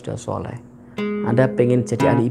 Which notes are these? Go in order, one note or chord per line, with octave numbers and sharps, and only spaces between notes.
G#3
C#3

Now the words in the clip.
sudah soleh. Anda pengen jadi ahli